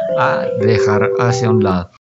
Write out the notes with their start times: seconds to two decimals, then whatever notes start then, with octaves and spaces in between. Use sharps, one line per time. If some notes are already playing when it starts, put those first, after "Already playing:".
Already playing: D5 E5
0.09 C5
0.26 C5
0.44 B4
0.60 G4
0.78 G4
0.95 B4
1.12 G4
1.29 G5
1.46 F#4